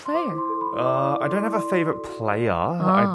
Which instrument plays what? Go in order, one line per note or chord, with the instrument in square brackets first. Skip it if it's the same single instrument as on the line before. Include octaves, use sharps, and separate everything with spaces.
[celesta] C6
C5 D6
E4
C6
A4
B5
E4
D5 D6
E4
A4 C6
E4
D5 C6
F#4
A4
F#4
D5